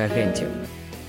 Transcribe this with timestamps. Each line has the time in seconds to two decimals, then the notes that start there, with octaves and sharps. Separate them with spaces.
0.10 F#3 G#3
0.25 A#3 D#4 A#4 D5
0.42 F#3